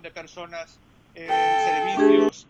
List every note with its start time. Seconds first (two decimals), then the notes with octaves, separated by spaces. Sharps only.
1.28 A4 G5
1.97 A3 D4 G4 G#4